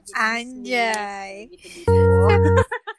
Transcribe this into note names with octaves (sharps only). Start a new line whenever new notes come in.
F#2 A#4